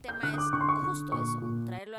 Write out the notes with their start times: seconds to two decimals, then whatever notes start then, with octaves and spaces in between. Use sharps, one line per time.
0.08 G6
0.23 D3 F#6
0.34 D#6
0.38 D6
0.53 D3 C#6
0.61 C6
0.69 C#6
0.82 D3
1.12 A#2 C#6
1.42 A#2